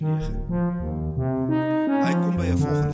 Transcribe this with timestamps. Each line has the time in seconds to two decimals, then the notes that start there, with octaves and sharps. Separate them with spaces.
0.01 D#3
0.21 D1
0.49 F3
0.80 D#2
1.17 C3
1.49 D#4
1.87 C#4
2.04 F3
2.37 F2
2.59 D3